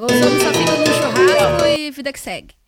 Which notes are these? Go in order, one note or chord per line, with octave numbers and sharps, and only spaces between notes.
B3
G4
A3
E3
D#5
D3
C#5
F#4
D5
D#2
D5